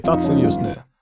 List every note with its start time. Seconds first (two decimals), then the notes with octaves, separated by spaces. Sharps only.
0.04 F2 F4
0.14 D#4
0.24 C#3 F3 G#3 C#4
0.34 D#4
0.44 G1 F4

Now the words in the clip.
platsen just nu.